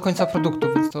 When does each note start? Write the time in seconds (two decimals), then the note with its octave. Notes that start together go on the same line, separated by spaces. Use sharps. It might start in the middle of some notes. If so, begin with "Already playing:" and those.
0.19 E5
0.37 D#4
0.62 A#4
0.76 D#4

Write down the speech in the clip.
końca produktu, więc to